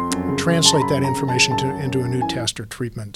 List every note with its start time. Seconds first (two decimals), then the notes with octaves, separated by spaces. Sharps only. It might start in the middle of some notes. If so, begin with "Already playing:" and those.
Already playing: F2 C6
0.10 F#2
0.28 C#3
0.46 F#2
0.63 C#3 A5
0.73 A#5
0.81 F#2 B5
0.98 C#3
1.04 A#5
1.16 F#2
1.28 A5
1.34 C#3
1.51 F#2 A5
1.68 F#2
1.86 F#2
2.03 F#2
2.21 E3 G#5